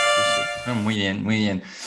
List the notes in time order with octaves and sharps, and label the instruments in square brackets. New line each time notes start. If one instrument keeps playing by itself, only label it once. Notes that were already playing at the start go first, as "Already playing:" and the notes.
Already playing: [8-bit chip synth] D5 F5